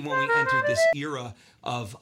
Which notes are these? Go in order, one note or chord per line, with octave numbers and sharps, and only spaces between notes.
C5
A#4
C5
D5
E5